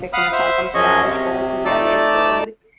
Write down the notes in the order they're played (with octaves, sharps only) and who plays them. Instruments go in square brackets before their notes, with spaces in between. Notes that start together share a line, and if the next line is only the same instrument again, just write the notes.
[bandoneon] F5 F#5 B5 D#6 F6
C5 E5
F#2 F3 C#4 G#4 D#5 C#6
C3
A3 D#4 D5 A5 E6